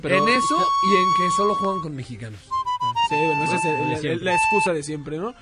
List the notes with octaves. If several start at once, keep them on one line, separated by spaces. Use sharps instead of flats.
C#6
C6
B5
B5
A#5
A5
A5